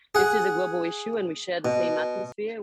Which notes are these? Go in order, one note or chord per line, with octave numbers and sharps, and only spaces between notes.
G#4 F#5
B2